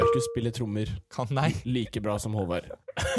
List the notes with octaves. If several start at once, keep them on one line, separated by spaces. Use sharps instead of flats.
A#4 D6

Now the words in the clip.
Kan Markus spille trommer Kan nei. like bra som Håvard?